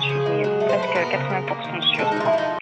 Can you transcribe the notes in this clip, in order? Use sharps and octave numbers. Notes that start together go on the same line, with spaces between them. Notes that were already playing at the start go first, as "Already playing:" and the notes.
Already playing: C#3 G#4
F3
G#3
F#3
A3
C5
A3 B4
B3 A#4
C#3
C#3
A#3
D#3
A#3
A#4
G#3 A4
D#4
F3 F4
E4
F3 D#4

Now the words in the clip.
suis presque 80% sûre.